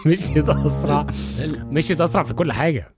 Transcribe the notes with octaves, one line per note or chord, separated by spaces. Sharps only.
C#2
A#2